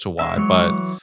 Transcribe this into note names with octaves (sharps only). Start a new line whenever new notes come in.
G#3 C#4 E5
E3 F#3 G#3 C#5